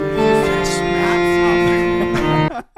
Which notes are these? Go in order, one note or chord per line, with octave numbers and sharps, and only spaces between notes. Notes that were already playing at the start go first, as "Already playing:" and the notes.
Already playing: D3 G3
A3 A4
F3 F4
A#2 A3
D#3 D#4